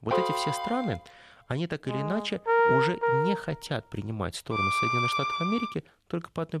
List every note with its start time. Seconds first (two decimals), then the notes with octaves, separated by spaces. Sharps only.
0.11 F#4 A4 C5 F5 G5 B5 C6 D#6
1.87 G#3
2.47 A#4
3.03 A#4
4.54 D6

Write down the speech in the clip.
Вот эти все страны, они так или иначе уже не хотят принимать сторону Соединенных Штатов Америки только по одной